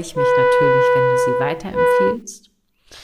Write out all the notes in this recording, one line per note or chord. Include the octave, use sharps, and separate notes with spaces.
B4
B4